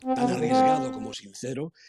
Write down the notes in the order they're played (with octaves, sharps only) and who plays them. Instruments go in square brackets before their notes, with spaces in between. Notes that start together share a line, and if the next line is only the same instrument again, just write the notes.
[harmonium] C4
B3
F#3
D#3
C4